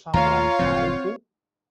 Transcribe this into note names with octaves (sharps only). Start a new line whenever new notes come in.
D#2 D#3 A3 F4 C#5 F5 A#5
F#1 A2 F3 C4 G6